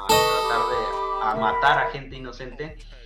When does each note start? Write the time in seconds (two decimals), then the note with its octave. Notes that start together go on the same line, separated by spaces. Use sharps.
0.09 A4 B4 D#5 C#6
0.42 G4 B5 D6
1.34 A#4 E5 B5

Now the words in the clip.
tratar de a matar a gente inocente,